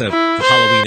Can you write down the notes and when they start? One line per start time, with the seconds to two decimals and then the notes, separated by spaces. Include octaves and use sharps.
0.10 E4
0.43 C5